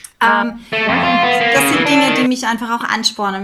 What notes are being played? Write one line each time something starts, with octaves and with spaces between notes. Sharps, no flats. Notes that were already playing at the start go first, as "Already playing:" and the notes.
A3
F2
F4
B3
A#3
C#3
E3
D4
D#3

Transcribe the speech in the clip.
Ähm, ja. Das sind Dinge, die mich einfach auch anspornen.